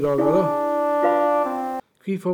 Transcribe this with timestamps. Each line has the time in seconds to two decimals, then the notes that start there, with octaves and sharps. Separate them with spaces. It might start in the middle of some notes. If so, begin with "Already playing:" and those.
0.18 D4 E4 G#4 D5 G#5
1.03 F4 B4 F5 B5
1.45 C4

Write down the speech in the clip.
dager, da. Hvorfor